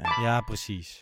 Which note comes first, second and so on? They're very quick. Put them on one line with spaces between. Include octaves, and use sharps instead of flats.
A5 D6 B5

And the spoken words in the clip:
En, Ja, precies.